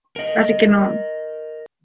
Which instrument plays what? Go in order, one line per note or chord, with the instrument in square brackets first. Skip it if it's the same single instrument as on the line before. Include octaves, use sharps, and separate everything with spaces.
[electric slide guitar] A#4 D#5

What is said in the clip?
Así que no,